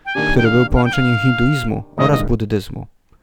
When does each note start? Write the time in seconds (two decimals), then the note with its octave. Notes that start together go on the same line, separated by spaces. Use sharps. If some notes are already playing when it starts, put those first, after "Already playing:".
0.05 G5
0.14 D#3 A#3 D4 G4 G#5
0.38 G5
0.45 F5
0.75 F5
0.85 G5
0.93 F5
1.98 G2 D#3 G#3 D#5
2.12 D#5